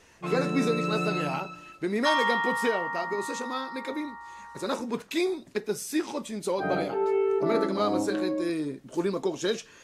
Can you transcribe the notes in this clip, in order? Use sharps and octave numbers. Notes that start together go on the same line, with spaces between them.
D3 F3 E6
G#5 A#5 C#6 D6 F6 A#6
F#2 D3 G3 D#5 F5 G5
G4 A4
E3 G3 C#4 D4 E5
G#2 C#4
D#4 C#5